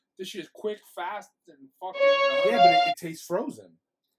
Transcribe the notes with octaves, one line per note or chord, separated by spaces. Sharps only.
C#5
F5